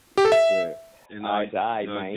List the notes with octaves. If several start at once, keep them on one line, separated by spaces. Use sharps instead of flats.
G4
A4
E5